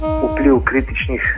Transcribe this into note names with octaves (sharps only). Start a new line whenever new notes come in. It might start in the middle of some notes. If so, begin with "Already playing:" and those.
D#4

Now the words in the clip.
vpliv kritičnih